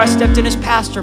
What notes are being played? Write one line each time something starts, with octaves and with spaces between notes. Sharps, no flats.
F#2 A#3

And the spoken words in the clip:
I stepped in as pastor,